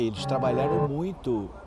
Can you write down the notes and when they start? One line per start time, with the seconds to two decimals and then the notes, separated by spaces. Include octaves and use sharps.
0.16 C#3 G3 C#4
0.41 F1 C2
0.57 B3 C4 G4 A4
0.71 A2 D3 A3